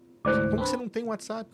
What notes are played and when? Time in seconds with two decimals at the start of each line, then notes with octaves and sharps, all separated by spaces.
0.25 D2 G#2 E3 C5 D5 D6
0.58 C4 D4 B4